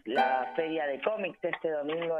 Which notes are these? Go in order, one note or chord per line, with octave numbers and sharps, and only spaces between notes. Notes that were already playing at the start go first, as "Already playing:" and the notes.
B4 D#5 G5 A5